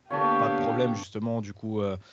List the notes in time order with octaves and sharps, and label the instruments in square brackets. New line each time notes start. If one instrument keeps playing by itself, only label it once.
[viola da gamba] D3 A#3 B3 [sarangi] G4 [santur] C#5 A5 [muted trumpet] F5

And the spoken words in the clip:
Pas de problème, justement, du coup,